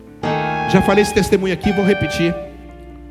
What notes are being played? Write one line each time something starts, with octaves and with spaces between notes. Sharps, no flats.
D#3 A3 A#3 F4 F#4 G5 G#5
D4 D5 F#5 G5